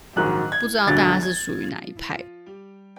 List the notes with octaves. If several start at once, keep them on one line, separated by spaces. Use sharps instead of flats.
A#1 G#2 D#3 F#3 F#6
G#6
E1 D2 D3 F#3 A6
G#6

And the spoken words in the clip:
不知道大家是属于哪一派？